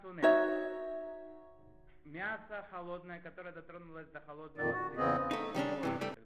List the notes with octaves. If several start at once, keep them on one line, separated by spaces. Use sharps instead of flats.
D#4 F#4 C#5 E5
F2 A#2 D#3 D5
F#4
E2 C#3 B3 C4 G#4 D#5
A3 D#4
D#3 G3 C#4 D4
G2 C3 E3
G3 A3 G4